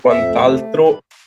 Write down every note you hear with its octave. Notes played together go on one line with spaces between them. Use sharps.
F2 E5
A3
C3